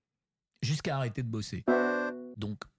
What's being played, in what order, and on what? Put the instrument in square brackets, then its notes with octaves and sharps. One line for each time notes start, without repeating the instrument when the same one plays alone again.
[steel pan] B3 F#4 E5 [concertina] D4 C5